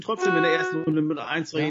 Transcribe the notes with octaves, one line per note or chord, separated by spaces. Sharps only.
F#4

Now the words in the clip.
trotzdem in der ersten Runde mit 1 ja.